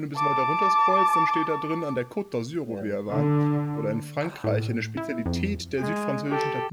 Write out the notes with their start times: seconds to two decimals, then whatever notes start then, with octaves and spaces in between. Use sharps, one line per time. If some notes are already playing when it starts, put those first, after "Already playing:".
0.16 A5 D6
3.11 D3
4.44 A2
4.97 E4
5.26 F2
5.78 G#3
6.30 G4 A4